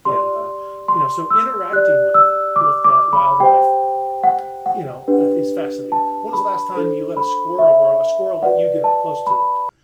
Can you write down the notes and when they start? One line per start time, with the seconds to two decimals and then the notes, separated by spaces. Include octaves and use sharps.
0.05 G4 D5 C6
0.88 C6
1.31 E6
1.72 G4 D5 F#6
2.14 E6
2.56 D6
2.84 D6
3.13 B5
3.40 G4 C5 G5
4.24 F#5
4.66 F#5
5.08 D4 G4 B4
5.92 A5
6.33 B5
6.75 D4 A4 C5
7.17 B5
7.59 E5
8.43 F#4 B4 D5 F#5
8.84 A5
9.27 B5